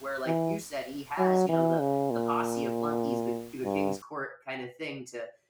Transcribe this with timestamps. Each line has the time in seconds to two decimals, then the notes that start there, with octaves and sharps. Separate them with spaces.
0.26 E3
1.18 F#3
1.49 E3
1.80 C#3
2.11 A#2
3.64 G2